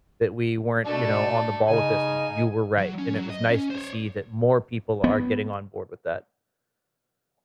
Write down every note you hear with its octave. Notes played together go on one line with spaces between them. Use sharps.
B2 A3 D4 A4
C#3 D#4 G#5
F#3
C#4
F#3
D#5
C#4
C5 C#5
B3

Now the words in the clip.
that we weren't, you know, on the ball with this, and you were right. And it was nice to see that more people are getting on board with that.